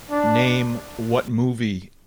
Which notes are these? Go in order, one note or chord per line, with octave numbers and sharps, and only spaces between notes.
D4